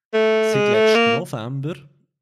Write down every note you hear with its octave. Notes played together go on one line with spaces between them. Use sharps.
A3
G#3
A3
A#3